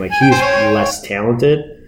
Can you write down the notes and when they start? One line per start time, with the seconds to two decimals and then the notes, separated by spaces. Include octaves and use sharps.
0.12 G#5
0.22 G5
0.31 C5
0.41 C#5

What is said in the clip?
Like he's less talented